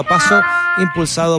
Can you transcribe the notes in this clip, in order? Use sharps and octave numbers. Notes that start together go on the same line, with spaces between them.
D#5
D4
F5
F4